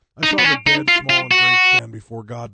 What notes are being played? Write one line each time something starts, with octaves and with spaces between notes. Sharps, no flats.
D#4
B3
C#4
D#4
F4
F4
F#4